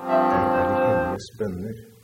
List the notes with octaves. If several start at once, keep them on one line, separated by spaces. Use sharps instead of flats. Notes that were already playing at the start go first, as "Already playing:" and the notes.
Already playing: G2 F3 C4
E5
C#5
C5
C5